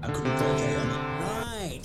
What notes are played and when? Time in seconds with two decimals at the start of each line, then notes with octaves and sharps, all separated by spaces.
0.08 D3
0.25 C3
0.40 D3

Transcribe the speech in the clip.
I couldn't put a date on it. Right.